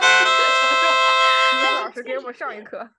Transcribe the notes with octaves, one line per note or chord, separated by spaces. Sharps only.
A3 C5 F#5
C5 E5